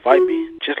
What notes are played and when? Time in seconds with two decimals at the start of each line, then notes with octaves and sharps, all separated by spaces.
0.10 F#4
0.29 E4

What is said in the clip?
fight me. Just